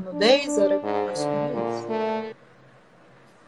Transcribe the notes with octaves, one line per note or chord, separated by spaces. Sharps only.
D4
D4
G#2
D3
A#2
A3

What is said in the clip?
nudez? Era... Acho que era isso.